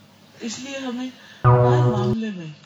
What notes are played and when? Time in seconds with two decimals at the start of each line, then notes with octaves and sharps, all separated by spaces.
1.45 B2